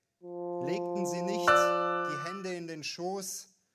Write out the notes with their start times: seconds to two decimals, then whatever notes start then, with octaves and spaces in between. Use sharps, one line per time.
0.23 F3
1.47 D5 E6 F#6